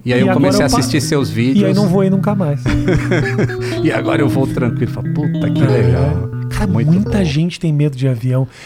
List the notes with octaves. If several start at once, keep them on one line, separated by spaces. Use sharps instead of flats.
A#2 C4
B3
A#2
C#4
A#2 C4
A#2
A#2
D#3
D#3
C3
C3
D#3
D#3
B2
B2
B2
B2 D4
B2
B2
A#2 G4
A#2
F#4
A#2
E4
A#2 F4
A#2 E4
E4
A#2 D#4
E3
E3
C3
C3
E3
E3
D#4
B2 D4
B2 D#4
G#4
B2
A4
B2 A4
B2
B2
B2
B2
B2
B2 A#4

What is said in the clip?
E aí E eu comecei eu a pa- assistir seus E vídeos. aí não voei nunca mais. E agora eu vou tranquilo. Falo, puta que É. legal. Cara, Muito muita bom. gente tem medo de avião